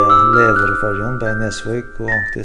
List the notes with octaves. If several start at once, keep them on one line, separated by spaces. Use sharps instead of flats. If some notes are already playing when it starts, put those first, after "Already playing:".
Already playing: D#4 G4 C5 D6
E6
F6
F#6
G6
A#6
A6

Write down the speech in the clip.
jeg lever i fargen, bare Nesvøk og Ankti